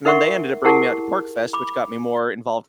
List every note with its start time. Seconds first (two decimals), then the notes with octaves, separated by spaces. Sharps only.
0.05 D#4 A#4 E5 F#5 C6 C#6
0.64 E4 G4 G#4 A#4 F#5 A5
1.53 B5 D6